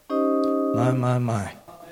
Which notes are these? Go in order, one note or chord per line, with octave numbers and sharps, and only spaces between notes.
C#4 D#4 G4 C5 D#5 D#6